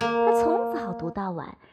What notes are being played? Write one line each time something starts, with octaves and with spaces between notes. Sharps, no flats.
A#3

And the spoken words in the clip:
他从早读到晚，